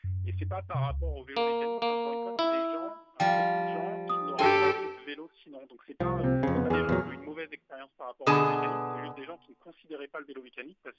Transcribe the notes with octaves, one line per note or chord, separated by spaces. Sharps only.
F#2
C3
C#2
A#3
A#3
E4
F3 G3 G5
D#6
G2 G4 A4 G5 G#5 C6
C2 F3
C3
F2 C#3
B3
E2 G#4 F6
E2 A#2 F#3
B2 D3 B3 G#4 G#5 A5